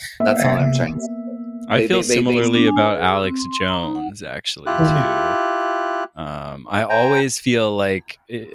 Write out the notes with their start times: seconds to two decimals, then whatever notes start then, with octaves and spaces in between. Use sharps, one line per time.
0.20 A#3 B3 E5
2.42 B3
2.55 D4
2.67 G#5
2.81 B4
2.95 G#4
3.08 E6
3.24 C4
3.38 C6
3.52 C6
3.68 A#5
3.83 D#4
3.95 F#5
4.66 E4 F4 G4 F#6
6.90 C5 G5 G#5 A#5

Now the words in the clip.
that's all I'm trying to say. I They- feel they- they- they- similarly about Alex Jones actually Mhm. too. Um, I always feel like